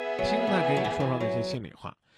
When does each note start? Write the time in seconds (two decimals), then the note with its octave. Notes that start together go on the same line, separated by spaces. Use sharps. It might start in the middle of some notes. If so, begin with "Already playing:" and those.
Already playing: B3 G#4 E5 G#5
0.19 F#3
0.47 E3
0.77 F#3
0.84 E3
1.00 E3
1.20 F#3